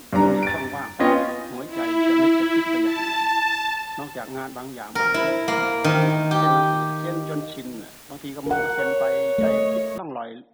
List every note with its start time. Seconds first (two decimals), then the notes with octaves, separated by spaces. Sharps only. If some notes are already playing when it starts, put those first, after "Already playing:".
0.13 G2 D4 A#5
0.43 A6 D7
0.99 B3 C#4 F4 D#5 G5
1.68 E4
2.83 A5
4.95 A#4
5.14 E4
5.48 A#3
5.84 D#3
6.31 G4
8.46 A#4 F#5
8.79 C#5
9.38 A3 D#5